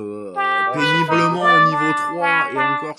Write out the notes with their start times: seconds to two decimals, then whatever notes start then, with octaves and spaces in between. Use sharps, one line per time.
0.36 G4
0.77 B4
1.08 D#4
1.40 D5
1.71 D4
2.20 C#4
2.56 D4